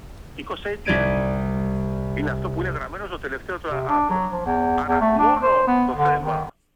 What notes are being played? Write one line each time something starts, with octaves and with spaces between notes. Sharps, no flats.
C2 G3 D5 G#6 D7 D#7
C3
D4
F#3
F3
E2
E2
A3
D4
C5
B3
D3
D#3